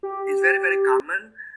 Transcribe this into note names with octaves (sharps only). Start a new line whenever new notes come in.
G4